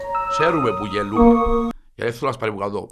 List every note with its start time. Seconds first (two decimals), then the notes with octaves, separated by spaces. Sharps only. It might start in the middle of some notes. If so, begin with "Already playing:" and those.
Already playing: C#5 A#5
0.15 E6
0.40 D#6
1.17 A#3 C#6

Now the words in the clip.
Χαίρομαι που γελούμε. Γιατί δεν θέλω να σπάρει που κάτω.